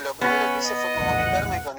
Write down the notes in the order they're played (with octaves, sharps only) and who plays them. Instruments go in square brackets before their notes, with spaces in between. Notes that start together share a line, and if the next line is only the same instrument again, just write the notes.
[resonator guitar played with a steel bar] B3 [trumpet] C#4
[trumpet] D#5
[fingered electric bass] A#1 E2 A2 [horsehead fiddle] F#5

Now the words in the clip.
lo primero que hice fue comunicarme con